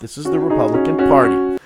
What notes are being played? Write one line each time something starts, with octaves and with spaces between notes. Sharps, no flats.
C#4 F#4
D#4 G#4
C#4 F#4
C#4 F#4
C#4 F#4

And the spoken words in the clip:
This is the Republican Party.